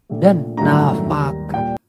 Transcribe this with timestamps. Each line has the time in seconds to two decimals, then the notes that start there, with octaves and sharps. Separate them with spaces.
0.09 A#1 A#2 A3
0.57 A1 G2 D#3 F#3 A3 A#5
1.06 D#2 D#3 G3
1.54 A#2 G3 G5